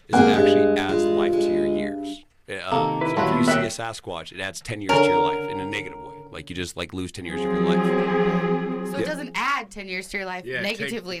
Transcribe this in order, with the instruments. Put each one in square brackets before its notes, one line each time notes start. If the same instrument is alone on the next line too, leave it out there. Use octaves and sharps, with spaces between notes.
[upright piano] G#1 F#5 F#6 [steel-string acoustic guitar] A#3 G#4
[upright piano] G2 [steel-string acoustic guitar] G#3
[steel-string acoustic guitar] G#3 [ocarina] F4
[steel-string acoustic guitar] G#3
[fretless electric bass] C3 D#3 [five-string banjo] A#3 [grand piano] A4
[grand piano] E4 [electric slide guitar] B4
[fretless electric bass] D#2 A#2 G3 [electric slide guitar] F#3 [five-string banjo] A3 F4 B4
[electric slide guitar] B3
[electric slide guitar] A#4 C#5 G5 [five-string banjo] E5 [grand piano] F#6 B6
[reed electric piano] D3 C#4 [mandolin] A#4
[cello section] F3 F#3 C4 G#4